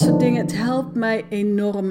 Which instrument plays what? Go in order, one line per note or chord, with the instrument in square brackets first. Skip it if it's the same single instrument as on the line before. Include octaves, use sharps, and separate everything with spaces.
[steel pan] D3 D#3 F3 B3 D4 D#4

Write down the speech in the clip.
soort dingen. Het helpt mij enorm